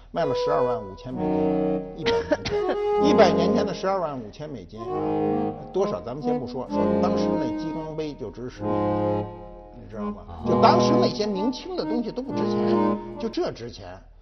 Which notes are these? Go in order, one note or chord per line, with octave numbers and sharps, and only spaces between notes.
B4
F#2 D#3 F#3
A#4
G#4
F#4
G#4
F#2 F3 G#3
F4
G#2 D#3 G#3 F#4
G#3
A#3
G#3
B3
F#2 F3 G#3 D4
D#4
G#2 F3 G#3
G#3
B2 G#3 A#3
B3
D4
D#4
A#2 G#3 D4
F4
D#4
D4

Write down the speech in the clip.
卖了十二万五千美金。一百年前，一百年前的十二万五千美金啊，呃多少咱们先不说，说当时那鸡缸杯就值十美金。你知道吗？就当时那些明清的东西都不值钱，就这值钱，